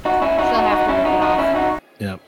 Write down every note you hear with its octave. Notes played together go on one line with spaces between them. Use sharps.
D#4 F#4
C#4 E4
D#4 F#4
D#4 F#4
D#4 F#4
C#4 E4
D#4 F#4
D#4 F#4
C#4 E4
D#4 F#4